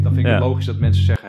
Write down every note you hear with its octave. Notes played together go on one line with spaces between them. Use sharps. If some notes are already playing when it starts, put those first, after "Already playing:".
Already playing: G2 D3
C4
F#2 C#3